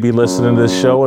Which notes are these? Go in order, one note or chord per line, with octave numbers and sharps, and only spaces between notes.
F#2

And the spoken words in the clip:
be listening to this show